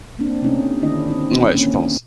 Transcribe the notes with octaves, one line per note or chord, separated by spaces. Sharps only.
A#3 C4 D4
C3 A3 C#4 D#4
D3 D#3 A3 D4 E4 D#5
C4 D#4
A#3 C#4